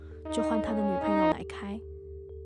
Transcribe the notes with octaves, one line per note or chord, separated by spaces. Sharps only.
D#4
C#4
D#4